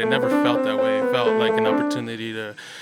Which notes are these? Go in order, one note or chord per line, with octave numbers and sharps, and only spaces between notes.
A3
B3
C4
D4
C4
C4
B3
A3
A3
C4
D4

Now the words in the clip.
It never felt that way. It felt like an opportunity to